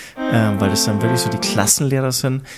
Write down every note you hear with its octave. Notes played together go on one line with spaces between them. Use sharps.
C4 D#4
A3 C4
F3 A3
G3 A#3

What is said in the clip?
äh, weil das dann wirklich so die Klassenlehrer sind.